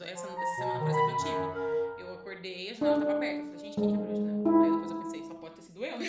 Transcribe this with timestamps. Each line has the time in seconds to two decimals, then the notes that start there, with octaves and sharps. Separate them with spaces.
0.13 F3
0.37 A#5
0.57 B2
0.79 D#3
0.94 B5
1.18 F#2
1.56 A#4
2.81 D4
3.77 G#3
4.46 E4